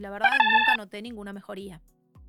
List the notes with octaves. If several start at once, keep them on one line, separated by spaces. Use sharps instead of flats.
G5
G#5
A5